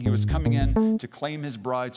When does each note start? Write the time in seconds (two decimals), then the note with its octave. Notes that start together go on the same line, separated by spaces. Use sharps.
0.06 G#2
0.30 C#2
0.46 A#2
0.61 G#1
0.76 A3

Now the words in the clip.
He was coming in to claim his bride.